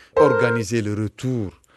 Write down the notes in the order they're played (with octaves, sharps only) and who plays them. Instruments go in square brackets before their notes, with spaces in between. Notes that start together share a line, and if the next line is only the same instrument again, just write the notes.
[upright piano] A4 C5 [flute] A#4